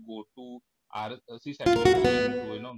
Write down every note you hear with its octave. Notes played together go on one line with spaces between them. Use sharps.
F4
A#4
F#4
E4
B3